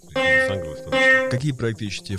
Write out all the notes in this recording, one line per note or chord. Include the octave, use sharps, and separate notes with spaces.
C4
C4